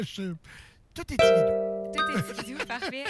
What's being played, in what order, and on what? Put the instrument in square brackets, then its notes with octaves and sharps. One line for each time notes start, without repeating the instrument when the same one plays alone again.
[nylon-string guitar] G3 E5 [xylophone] A#4 C5 D7
[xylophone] D#6 G6